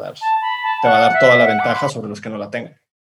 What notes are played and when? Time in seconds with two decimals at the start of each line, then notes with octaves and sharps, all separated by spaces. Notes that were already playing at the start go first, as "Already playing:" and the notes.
0.21 A5
0.41 B5
0.63 A5
0.82 F#5
1.13 E5
1.44 F#5
1.60 D6
1.67 C6
1.75 B5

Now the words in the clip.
dar, te va a dar toda la ventaja sobre los que no la tengan.